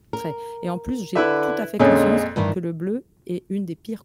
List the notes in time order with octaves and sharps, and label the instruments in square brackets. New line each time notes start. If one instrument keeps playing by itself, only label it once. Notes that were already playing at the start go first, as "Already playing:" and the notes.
[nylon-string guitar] A#4
[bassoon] D3 [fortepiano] E4 B4 E5
[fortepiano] F2 A#2 [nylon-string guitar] D3 C#4 [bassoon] G#3
[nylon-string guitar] G2 D#3 E3